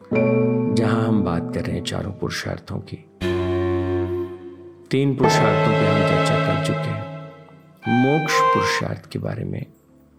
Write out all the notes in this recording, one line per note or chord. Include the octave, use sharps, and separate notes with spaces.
B2 A3 C#5 D7
F#2 F4
D#3 A3 C#4 A4 C5 E5
G5
A#4 C5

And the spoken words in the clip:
जहाँ हम बात कर रहे हैं चारों पुरुषार्थों की। तीन पुरुषार्थों पे हम चर्चा कर चुके हैं। मोक्ष पुरुषार्थ के बारे में